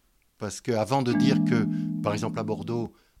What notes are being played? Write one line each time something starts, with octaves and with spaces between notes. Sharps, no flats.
E3 G#3 A#3 D4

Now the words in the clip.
Parce qu'avant de dire que, par exemple à Bordeaux,